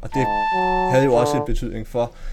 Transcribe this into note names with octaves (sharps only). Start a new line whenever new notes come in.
G#2 A5
F#3
D3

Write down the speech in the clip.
Og det havde jo også et betydning for